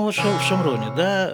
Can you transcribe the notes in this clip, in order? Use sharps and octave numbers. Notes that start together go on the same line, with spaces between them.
C3 E3 A#3 C#4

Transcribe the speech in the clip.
вот в Шамроне, да,